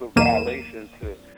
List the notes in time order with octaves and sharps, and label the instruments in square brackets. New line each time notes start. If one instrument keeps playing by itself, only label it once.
[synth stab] B1 E2 A#3 D#7 E7